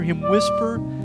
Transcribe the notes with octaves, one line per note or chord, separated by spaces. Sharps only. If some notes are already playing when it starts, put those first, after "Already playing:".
D5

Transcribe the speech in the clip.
Him whisper